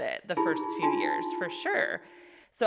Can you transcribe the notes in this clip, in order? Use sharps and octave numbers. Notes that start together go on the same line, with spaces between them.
D#4 E4 G4 G#4 B5
D4 D#4 F4 G#5 A5 C6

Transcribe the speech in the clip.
it the first few years for sure. So